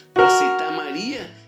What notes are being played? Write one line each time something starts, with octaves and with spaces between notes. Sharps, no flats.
F#4 A#4